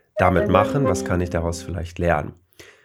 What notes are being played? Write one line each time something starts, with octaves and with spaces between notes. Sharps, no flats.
D#5
C#5 F5
G#3 D#5
C4 C#5
C4
G3 C5